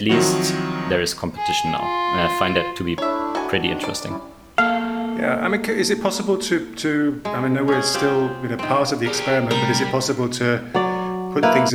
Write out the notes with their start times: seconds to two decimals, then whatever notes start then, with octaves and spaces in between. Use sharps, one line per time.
0.09 D#3 F3 F#3 C4 E4 F#4
1.37 G#4
1.79 F4
2.98 A3 D4 E4 C#5 E5
3.35 F#4 G#5
3.62 D#3 D4
3.84 D5
4.06 G3 C#4 E4
4.58 A#3 A4 F5
7.25 G#3
7.68 C#4 G#4
7.94 C4 F4 G4
8.59 D#3 C4
9.06 G4 G#4 A#4 D5 A#5
9.51 C3 G3 A3 A#4
10.74 F#3 D5
11.43 A#3 E4 B4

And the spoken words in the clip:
least there is competition now. And i find that to be pretty interesting. Yeah, I mean, is it possible to to? I mean, no, we're still you know part of the experiment, but is it possible to put things